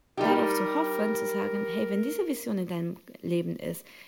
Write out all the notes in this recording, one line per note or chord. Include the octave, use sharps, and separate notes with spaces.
G3 D#4 G4 A#4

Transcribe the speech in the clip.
darauf zu hoffen, zu sagen, hey, wenn diese Vision in deinem Leben ist,